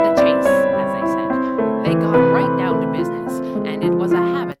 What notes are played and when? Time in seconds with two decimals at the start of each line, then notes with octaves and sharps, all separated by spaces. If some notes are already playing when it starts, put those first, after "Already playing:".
Already playing: G3 E4 B4 E5
0.17 C4 D5
0.45 G3 C#5
0.73 G3
1.02 E4
1.30 C4
1.58 A3
1.86 E3
2.14 C3 B4
2.42 C4
2.70 A3
2.98 F4
3.27 C4
3.55 G#3
3.83 F3
4.11 F4